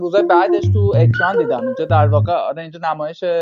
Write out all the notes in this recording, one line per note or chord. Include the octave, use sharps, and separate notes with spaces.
F4
G2
A#2
F#6
A#4
C5
G#2